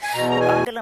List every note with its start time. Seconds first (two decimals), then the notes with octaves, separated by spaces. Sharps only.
0.03 G#5
0.13 E2 B2 A#5
0.30 A#5
0.40 G#5